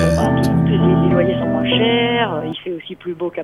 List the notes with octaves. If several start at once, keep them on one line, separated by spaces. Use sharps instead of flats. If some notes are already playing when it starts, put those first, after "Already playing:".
Already playing: E2 D5
C3 E3 A3
E2
C3 E3 A3
B2 D5
G3 B3 E5
B2 B4